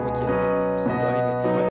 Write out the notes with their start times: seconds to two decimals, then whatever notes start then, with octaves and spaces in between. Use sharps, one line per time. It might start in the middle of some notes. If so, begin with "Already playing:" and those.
Already playing: C#2 B2 B3 G#4
0.27 F#3 C#4 B4 D#5
0.86 B2 B3 F#4 D#5
1.44 F#3 B3 D#4